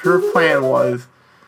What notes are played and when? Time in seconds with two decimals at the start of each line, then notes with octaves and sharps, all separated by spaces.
0.04 F#4
0.21 G#4
0.34 B4
0.49 C#5
0.62 E5
0.75 D5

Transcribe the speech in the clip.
Her plan was